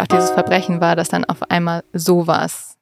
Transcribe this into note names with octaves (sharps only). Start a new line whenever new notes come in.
D#4 F#4 C5